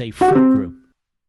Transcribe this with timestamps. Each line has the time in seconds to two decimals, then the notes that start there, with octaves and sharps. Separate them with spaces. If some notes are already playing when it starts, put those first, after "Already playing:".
0.21 F#4
0.28 G4
0.35 C4